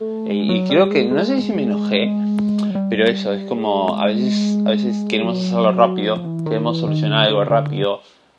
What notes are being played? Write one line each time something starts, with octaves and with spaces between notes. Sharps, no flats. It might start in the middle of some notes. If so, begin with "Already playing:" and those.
Already playing: A3
G#3
F#3
G3
G#3
G#3
F#3
G3
G#3
F#3
F3
E3
D#3
E3
D#3
D3
D3
D3